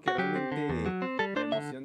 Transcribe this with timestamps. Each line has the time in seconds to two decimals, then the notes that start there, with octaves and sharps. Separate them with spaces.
0.08 F#4
0.18 F#3 G4
0.35 C4
0.52 D3
0.70 E2
0.86 F#3
1.02 C4
1.19 G3 A4
1.36 D4 C5
1.52 D3 E5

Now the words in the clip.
Que realmente la emoción